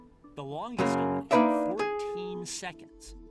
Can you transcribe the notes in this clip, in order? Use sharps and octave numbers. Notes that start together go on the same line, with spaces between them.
F#2 C#3 A#3
A#3 D4 D#4 B4 D5 E5
G#4